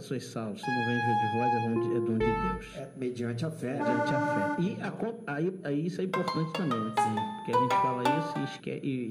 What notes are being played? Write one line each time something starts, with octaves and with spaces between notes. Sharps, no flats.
G#5
F4
G1 A4
D4
C5
C6
C#5
D#5
G#4
A5
B4
G3
D4
G4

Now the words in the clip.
sois salvos. Se não vem de vós, é dom de, é dom de Deus. é mediante a fé, Mediante né? a fé. E a co- aí, aí isso é importante também, né? Sim. Porque a gente fala isso e,